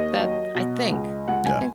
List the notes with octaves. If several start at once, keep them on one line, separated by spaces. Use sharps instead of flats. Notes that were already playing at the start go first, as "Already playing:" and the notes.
Already playing: D#2 D#5
F#3
B2
C#2
C#2 F#5
G#5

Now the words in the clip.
that I think Yeah. I think